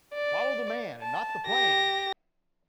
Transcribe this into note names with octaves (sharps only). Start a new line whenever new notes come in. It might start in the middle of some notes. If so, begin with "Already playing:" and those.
D5
A5
G4 A#6